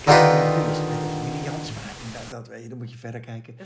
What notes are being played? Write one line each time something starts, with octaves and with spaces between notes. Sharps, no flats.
D3 D#3 D#4 F4 G4 B4